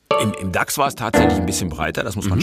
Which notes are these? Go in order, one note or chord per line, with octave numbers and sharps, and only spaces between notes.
A4 C#5 D5
E2 A#3 B3 D4